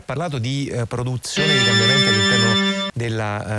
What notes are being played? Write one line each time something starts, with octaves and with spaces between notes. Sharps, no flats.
G3 A6